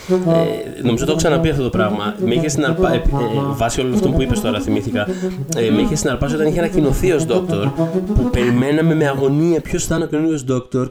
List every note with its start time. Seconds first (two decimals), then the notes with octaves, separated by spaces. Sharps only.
0.08 F#3
0.24 E3
0.84 C#3
0.99 E3
1.06 F#3
1.14 E3
1.29 E3
1.74 F#3
1.89 G#3
2.04 G#3
2.19 F#3
2.34 E3
2.50 C#3
2.65 E3
2.76 F#3
2.87 E3
3.10 C#3
3.31 C#3
3.92 G#3
4.00 F#3
4.12 E3
4.26 B3
4.34 G#3
4.46 B3
4.57 C#4
4.68 C#4
4.91 B3
5.06 F#3
5.21 F#3
5.36 C#3
5.47 E3
5.59 F#3
5.70 G#3
6.26 B3
6.38 G#3
6.49 F#3
6.60 G#3
6.72 F#3
6.83 E3
6.87 C#3
7.02 C#3
7.17 E3
7.32 F#3
7.47 E3
7.62 C#3
7.77 E3
7.92 F#3
8.07 G#3
8.17 C#4
8.22 B3
8.37 G#3
8.52 C#3
8.83 E3
8.98 C#3